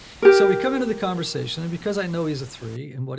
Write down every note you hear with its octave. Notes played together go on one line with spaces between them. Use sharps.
G4 A#4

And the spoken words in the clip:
So we come into the conversation, and because I know he's a three and what